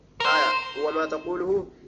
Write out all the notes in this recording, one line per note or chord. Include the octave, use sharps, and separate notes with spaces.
A#4
C5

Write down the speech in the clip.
هايا وما تقوله